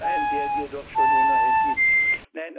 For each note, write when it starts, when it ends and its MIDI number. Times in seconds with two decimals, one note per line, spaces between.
0.03 0.59 80
0.95 1.72 81
1.76 2.12 96